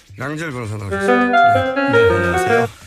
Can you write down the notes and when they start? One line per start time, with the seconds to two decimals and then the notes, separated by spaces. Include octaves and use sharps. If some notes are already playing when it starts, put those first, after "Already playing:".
0.91 G3
1.08 B3
1.33 F5
1.55 C4
1.76 C#4
1.93 A#4
2.09 F3
2.34 F#4
2.49 A#3